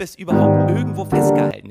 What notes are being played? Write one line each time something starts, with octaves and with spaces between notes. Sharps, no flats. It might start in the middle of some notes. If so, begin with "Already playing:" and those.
G#2 D#3 G3 B3
D3 G3 A#3